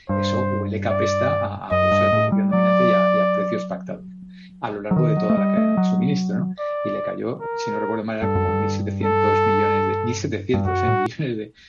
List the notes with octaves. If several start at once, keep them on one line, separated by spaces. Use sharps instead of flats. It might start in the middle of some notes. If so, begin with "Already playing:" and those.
G2 C5
D5
F#2 D#5
G2
A2
G3
F#3 D5
F#3
D#3 D#5
F#3
A3
G3
A3
F#3
D5
A#4
G2 A4
F#2
G2
A4
G2
F#2 F#4
A2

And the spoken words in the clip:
Eso huele que apesta a, abuso de posición dominante y a, precios pactados a lo largo de toda la cadena de suministro, ¿no? Y le cayó, si no recuerdo mal, era como 1.700 millones de, 1.700 ¿eh? millones